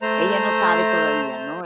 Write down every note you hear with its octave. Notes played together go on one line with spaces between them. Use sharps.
A3 C5 A#5